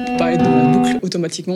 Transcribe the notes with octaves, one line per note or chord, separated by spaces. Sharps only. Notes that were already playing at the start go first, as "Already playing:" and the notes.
Already playing: B3
E2
C3 B3
E2